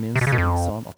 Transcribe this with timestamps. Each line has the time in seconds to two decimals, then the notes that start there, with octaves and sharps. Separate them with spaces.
0.15 C3
0.21 B2
0.27 C#3
0.32 B2
0.38 F2